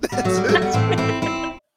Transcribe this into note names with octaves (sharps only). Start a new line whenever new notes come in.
G3 B3
F#3 A3
G3
F#3 A3
G3 B3
A2 E3 A3 C4
C4 E4
C4 E4